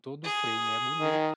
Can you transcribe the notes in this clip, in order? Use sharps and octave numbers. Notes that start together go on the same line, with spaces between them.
G#4
D#3